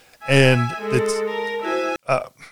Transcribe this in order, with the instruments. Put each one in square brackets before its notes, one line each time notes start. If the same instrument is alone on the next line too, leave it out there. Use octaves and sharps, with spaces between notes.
[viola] E5 G#5
G#3 A4
[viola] A#4 [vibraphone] A5
[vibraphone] E4 F#4 C5 [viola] E5 G#5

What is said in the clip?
and it's. Uh,